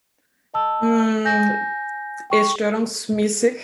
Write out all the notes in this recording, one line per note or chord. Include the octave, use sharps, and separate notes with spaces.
D#5 A5 E6
G#5 G6 A#6
G5 C#6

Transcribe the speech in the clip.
Mm, Essstörungsmäßig.